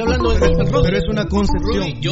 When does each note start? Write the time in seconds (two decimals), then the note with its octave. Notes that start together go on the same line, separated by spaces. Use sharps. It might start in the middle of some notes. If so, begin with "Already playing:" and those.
0.07 D2 D4
0.20 F4
0.25 D2 E4
0.42 E3 F4
0.58 C3 G3
0.75 E3
0.85 F3
0.94 E3
1.10 D3 F3
1.23 E4
1.28 D2
1.36 E4
1.45 D2 D4
1.61 D2
1.79 D3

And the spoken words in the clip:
hablando pero de mí, es- Rudy. pero es una concepción, Rudy, yo